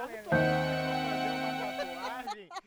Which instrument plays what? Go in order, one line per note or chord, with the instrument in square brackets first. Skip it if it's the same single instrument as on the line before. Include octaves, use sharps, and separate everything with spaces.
[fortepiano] D#2 [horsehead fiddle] C4 [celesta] C5 G6 [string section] E5 F#5 G5